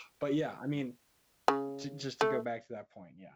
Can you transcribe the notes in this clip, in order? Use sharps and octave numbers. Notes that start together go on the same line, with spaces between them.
C#3
A3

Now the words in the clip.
But yeah, I mean. To, just to go back to that point, yeah.